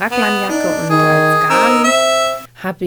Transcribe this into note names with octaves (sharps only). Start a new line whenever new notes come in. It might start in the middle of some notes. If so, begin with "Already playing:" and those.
B3
D4 D#4
D#3 G#4
C4 D#4 A#4 E6
C4 E5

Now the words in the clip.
Raglanjacke und als Garn habe